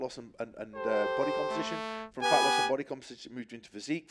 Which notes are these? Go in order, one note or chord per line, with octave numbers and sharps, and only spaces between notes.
G4 A4 C5
A3
B3 G4 B4 G#5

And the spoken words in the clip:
loss and, and, and uh, body composition. From fat loss and body composition, moved into physique.